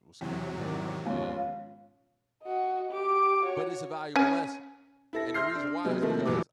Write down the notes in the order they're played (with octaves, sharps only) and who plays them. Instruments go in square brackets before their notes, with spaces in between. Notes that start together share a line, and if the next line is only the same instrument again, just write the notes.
[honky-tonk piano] E2 [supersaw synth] C3 F#3
[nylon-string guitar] G#2 D#3 D5
[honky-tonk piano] D#2 G#2 [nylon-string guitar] F3 B3 C#4 [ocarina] F5
[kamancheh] F#4 D#5
G4 D6
F#4 C#5
[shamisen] C#4 G#5
[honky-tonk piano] E4 A4 A#6
E5 C6 F6 G6 C7
D4
C3 F#3 G#3 B3
D#2 C3 D#3 F3 A3 A#3
F1 A#1 D#2 E3 F#3 D6